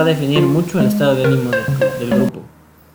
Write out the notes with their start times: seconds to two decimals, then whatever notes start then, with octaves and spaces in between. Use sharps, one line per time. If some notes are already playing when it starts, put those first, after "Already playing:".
Already playing: C4
0.36 F3 F4
0.80 G#3
1.24 C#3 A#4
1.53 C5
1.68 C#3
1.81 C5
2.11 G#3 C#5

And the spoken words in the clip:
a definir mucho el estado de ánimo del, del grupo.